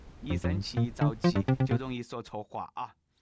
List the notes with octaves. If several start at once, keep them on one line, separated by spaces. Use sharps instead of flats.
F2
F2
G2
A#2
D3
F3
G2
C3
C3
A#2